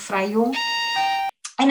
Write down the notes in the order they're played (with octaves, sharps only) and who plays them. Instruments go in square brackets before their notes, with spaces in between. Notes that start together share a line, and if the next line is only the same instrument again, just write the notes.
[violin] A#5
[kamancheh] G5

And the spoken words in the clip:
vrij jong. En